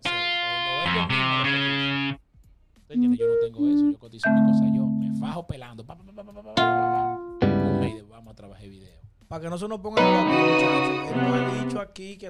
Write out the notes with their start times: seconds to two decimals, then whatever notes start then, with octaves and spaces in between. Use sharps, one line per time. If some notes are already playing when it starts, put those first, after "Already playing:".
0.06 F4
0.86 F2
1.10 C3
1.44 C#3
2.94 B3
3.19 A#4
3.58 D4
4.23 D3 A3 C4 E5 G6
6.57 A#2 F4 F#5
7.42 D2 G2 C#3 G3 G#3 B3 E4
9.97 F#3 G3 B3 D#4 B4
10.26 C#3 F#4 D#6
11.10 C3 B3